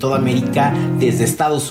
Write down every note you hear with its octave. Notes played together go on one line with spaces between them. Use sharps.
A2 F#3
A3 B3
A#3 C4
B3 C#4
A#3 C4
C3 F3 D#4 F4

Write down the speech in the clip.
toda América, desde Estados